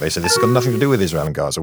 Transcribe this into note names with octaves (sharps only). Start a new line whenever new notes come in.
A5
A#4
F#4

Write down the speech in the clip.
They say this has got nothing to do with Israel and Gaza.